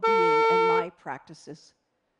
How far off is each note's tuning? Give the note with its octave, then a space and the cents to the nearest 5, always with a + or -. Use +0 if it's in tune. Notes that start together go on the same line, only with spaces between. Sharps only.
A4 +45